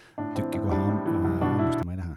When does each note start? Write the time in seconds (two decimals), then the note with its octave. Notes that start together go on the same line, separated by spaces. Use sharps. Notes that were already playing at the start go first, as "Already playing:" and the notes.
0.18 A2 D4
0.35 E3 C4
0.53 A2
0.71 G3 D4
0.89 A2
1.06 E3
1.24 C2
1.41 B2 D4
1.59 E4